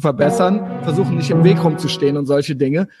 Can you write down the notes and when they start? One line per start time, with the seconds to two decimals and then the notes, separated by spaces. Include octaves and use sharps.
0.22 F#3 A#3
0.66 A#2 C#3 B3
1.32 E3 F#3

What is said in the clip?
verbessern, versuchen nicht im Weg rumzustehen und solche Dinge.